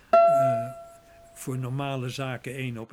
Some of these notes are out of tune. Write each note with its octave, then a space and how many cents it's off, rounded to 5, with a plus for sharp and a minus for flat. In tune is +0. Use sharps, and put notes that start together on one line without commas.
E5 +45